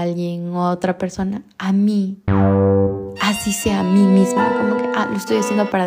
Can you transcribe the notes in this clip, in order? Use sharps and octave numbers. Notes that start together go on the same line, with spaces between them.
G2
F5 A#5
D3 E4
B3
A#4 A5 B5
A3 B3 C#4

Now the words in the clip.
alguien o a otra persona, a mí, así sea a mí misma, como que, ah, lo estoy haciendo para